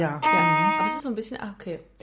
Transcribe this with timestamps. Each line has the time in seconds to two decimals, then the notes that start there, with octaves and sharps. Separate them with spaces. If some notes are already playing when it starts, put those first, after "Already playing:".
0.23 D#4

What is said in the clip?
Ja, ja. mhm. Aber es ist so ein bisschen, ah, okay.